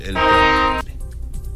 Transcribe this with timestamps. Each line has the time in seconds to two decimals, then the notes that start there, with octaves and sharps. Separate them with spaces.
0.15 C4 D#4 A#4